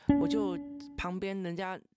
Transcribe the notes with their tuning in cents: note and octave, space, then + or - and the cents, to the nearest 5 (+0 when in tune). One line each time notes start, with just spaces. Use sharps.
D4 -45